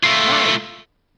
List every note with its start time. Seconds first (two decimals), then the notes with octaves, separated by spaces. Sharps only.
0.03 A3 F4